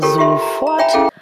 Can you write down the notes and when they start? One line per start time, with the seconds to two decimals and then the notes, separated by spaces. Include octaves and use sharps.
0.02 F4 G4 A4 A#4 C#5 G5
0.18 F4 G4 E5 C6
0.42 A#5
0.67 A#5
0.78 C#5 E5 G5 G#5 A#5 B5
0.93 C#4 E4 G#4 A4 F5 G5